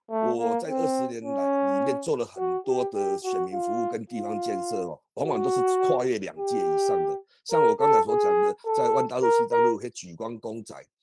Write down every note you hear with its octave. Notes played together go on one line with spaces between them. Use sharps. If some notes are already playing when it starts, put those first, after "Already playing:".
A3
A#3
C4
C#4
F#4
G4
G4
F#4
F4
F4
F#4
G4
A#4
A4
G#4
A4
A#4
A#4